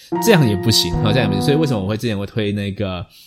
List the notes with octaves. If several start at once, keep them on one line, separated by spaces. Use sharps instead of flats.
F3 A#5
D#3 B3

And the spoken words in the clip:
这样也不行，好，这样也不行。所以为什么我会之前会推那个